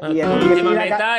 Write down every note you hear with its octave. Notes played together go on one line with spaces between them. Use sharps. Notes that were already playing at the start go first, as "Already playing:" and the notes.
F#3
B3
F4